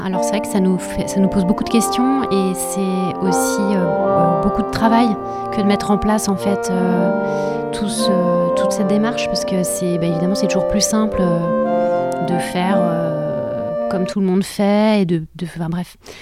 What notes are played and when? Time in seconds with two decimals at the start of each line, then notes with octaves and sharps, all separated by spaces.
0.10 A#3 D4
0.37 F2
0.63 G3
0.90 C3
1.16 A#3
1.41 F2
1.60 F4
1.68 F2 G4
1.95 F2
2.21 C4
2.48 F3
2.73 F2
2.99 F2
3.25 C4 A#4
3.52 F2
3.78 G3
3.98 F4
4.04 C3 G4
4.31 C4
4.57 F2
4.83 A#3 G4
5.09 A#2
5.35 A#2
5.62 A#3
5.88 A#3
6.14 A#2
6.40 A#3 A#4
6.67 D2
6.93 G3
7.19 D3
7.46 A#3
7.71 D2
7.98 A#3 C5
8.24 F2
8.51 G3
8.76 D3 D5
9.02 A#3
9.29 F2
9.55 G2
9.82 G2
10.08 C4
10.34 F3
10.61 G2
10.86 G2
11.12 D2 C5
11.38 D2 C5
11.65 F3 F5
11.91 C3 F5
12.17 D2
12.30 G5
12.43 D2
12.70 A#3 D5
12.96 C3
13.22 C3
13.49 A#3
13.75 A#3